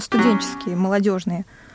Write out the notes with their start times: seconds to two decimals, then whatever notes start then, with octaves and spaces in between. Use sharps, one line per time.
0.12 G4
0.19 F#3
0.25 C#4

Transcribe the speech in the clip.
студенческие, молодежные,